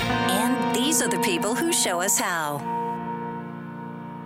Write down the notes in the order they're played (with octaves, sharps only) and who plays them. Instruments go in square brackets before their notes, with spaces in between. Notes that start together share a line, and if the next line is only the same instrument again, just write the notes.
[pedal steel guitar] B3 C5